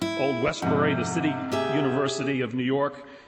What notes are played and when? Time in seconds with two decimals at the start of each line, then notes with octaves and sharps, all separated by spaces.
0.01 E4
0.62 F2 G#2 C3
1.52 G4 G#4 E5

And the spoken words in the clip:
Old Westbury, the City University of New York,